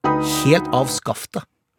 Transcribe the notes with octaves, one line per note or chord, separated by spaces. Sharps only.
D2 D#4 B4 G5 B5 D#6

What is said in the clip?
helt av skaftet.